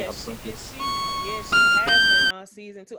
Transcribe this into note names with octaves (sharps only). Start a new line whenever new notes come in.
C#6
F6
G6